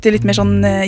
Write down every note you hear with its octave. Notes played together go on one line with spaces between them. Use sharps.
A#2
G1
F4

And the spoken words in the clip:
til litt mer sånn eh,